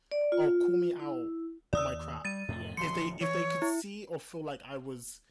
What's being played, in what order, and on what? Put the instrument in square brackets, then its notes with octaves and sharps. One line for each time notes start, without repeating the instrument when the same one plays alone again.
[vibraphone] D5
F4
E4
[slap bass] D#2 [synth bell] D5 D#6 E6
[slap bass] G3 [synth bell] A6 D#7
[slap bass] F2 A2 C3
[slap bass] D1 F3 [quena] C6 [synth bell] C#7
[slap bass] E3 [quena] C#5
[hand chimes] E4